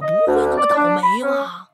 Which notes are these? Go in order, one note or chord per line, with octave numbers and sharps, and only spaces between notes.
D#5
D2
D5
D4
B5
C#4